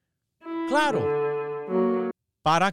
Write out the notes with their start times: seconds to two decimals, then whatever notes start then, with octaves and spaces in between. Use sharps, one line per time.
0.43 E4
0.89 D3
1.68 F#3 A#3